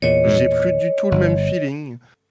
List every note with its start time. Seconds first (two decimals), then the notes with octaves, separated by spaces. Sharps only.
0.02 E2 A#2 C#5 D#5
1.12 G1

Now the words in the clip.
Hmm. J'ai plus du tout le même feeling.